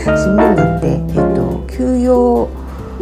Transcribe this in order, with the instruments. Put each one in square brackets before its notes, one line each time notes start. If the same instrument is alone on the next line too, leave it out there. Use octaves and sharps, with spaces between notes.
[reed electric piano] D2 A3 D#4 D#5 F6
D#4 E4 F#4 A4 F5 A5
G#2 E3 G3 F5
E3
F3 G#3 C#4 F4